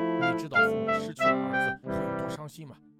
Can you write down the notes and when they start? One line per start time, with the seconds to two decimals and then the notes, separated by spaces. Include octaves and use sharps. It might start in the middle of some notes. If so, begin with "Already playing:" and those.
Already playing: F3 A3 E4
0.21 F5
0.53 G2 D3 A3 C4 F5
0.86 E5
1.19 C3 G3 C4 E5
1.52 G5
1.84 C3 E3 G3